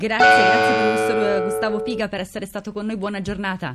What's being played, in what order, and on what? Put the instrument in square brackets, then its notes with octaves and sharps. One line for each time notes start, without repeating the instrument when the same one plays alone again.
[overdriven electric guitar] A4 C#5 [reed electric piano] F#5 F#6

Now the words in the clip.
Grazie, grazie professor eh, Gustavo Piga per essere stato con noi, buona giornata.